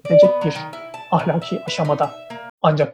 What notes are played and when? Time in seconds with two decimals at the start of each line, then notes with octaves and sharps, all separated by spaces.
0.05 D5
0.24 B3
0.41 F#3
0.55 D#3
0.73 E4
0.94 A5
1.19 D#3
1.42 E5
1.68 B4
1.85 D#4
2.03 E5
2.30 A#3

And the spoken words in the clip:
edecek bir ahlaki aşamada ancak